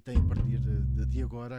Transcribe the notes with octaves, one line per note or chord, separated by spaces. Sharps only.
G1 E2
C2 A2